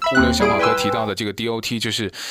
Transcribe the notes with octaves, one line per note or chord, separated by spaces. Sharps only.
E5 B5 E6
D#2 C4 F#6
G3 E4 G#4 D7
B4 G5 G#5 C6 E6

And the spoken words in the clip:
物流小跑哥提到的这个 DOT 就是